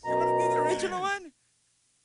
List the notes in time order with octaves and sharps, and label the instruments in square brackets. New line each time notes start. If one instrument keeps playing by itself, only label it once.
[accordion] F#2 B2 A#5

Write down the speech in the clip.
You want to do the original one?